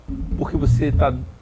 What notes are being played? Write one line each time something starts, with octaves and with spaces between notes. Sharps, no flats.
C#4
E3
E3
C#3
A#2
E2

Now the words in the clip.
porque você tá,